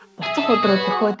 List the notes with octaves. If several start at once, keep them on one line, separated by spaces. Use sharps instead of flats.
G#4 E5
A4 E5
D#5
G#4
F#4 C#5
B4
G#4
F#4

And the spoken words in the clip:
буцах өдрөө дөхөөд